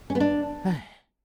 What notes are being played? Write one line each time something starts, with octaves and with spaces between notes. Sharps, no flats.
C#4
B3
D4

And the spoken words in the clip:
唉，